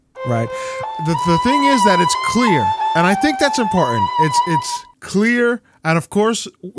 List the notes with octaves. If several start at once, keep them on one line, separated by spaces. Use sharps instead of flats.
C5
C5
A5
B5
B5
C6
A5
A5
G5
A5
B5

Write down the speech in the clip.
Right. The the thing is that it's clear, and I think that's important. It's it's clear, and of course,